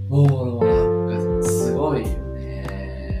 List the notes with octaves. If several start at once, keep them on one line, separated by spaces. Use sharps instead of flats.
F3 A4